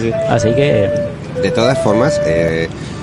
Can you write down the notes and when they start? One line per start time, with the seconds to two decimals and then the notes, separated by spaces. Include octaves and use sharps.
0.11 E5
0.36 D5
1.36 B4
1.49 B4
1.61 E5
1.74 E5
1.86 D5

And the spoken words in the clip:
sí. Así que... De todas formas, eh,